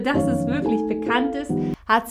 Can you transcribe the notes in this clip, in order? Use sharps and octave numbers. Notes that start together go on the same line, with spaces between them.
F1 F#2 D#3 C#4 C#5 F5
A3 D#4 A4 G#5
E4 A4 F5
D#3 F3 G3 B3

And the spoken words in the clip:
das es wirklich bekannt ist, hat